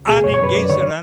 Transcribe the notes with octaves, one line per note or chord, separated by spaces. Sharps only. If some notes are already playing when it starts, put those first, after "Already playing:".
Already playing: C#2
B2 G#4
F#2 C#5
C#5
F#2 B4
F#2 D5
D3 C#5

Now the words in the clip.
A ninguém será